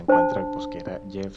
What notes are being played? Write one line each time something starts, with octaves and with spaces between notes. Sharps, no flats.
D4 C5 A5